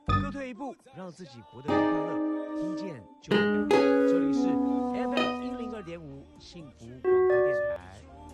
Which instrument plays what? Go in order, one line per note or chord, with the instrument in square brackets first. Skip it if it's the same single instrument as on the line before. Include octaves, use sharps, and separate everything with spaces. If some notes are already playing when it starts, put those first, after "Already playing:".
[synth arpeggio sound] G1 G2 D#6 A6
[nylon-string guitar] C4 G#4 [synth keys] D#4 D5
[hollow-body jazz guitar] G#3
[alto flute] D4
[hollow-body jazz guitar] C#4 G#4 [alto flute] B4
[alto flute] B3
[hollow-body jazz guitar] D#5
[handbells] F#4
D5